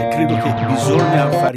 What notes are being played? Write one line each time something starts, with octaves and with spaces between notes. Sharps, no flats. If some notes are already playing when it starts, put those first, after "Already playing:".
Already playing: A#2 A#3
A#2
A2
A#2
A2
A2
A#2
D3 G3
D#3
D3 F3
F3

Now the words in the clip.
credo che bisogna fare